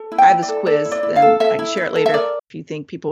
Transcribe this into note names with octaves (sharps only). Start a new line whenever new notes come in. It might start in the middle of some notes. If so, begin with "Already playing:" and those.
Already playing: A4
E4
G5
E4
D5
A4
A4 D5
E4
D5
E4
F5
A4
A4 E5
E4
E4
A4
E5
A#4 D5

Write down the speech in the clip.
I have this quiz, and I can share it later if if you think people